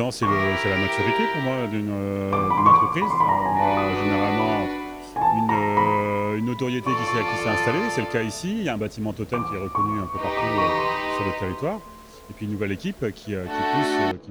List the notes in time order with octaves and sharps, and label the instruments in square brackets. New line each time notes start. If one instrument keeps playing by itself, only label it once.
[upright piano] C#6
[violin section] E4 G4 A#4 [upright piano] D6
[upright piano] D6
B5
C6
C#6
D6
B5
C6
B5
A#5
G#5
[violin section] D4 F#4 B4 [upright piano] A5
[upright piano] D#6
D6
D6
B5
G#5
A5
A#5
B5
[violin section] F4 A4 D5 [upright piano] C#6
[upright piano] C#6
D6
D#6
D#6
D6
C#6
[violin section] D#4 G4 B4 D#5
[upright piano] D6
C#6
B5
C6
[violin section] A3 D4 F#4 A4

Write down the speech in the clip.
ans, c'est la maturité pour moi d'une entreprise. On a généralement une, une notoriété qui s'est installée. C'est le cas ici. Il y a un bâtiment totem qui est reconnu un peu partout sur le territoire. Et puis une nouvelle équipe qui, qui, pousse, qui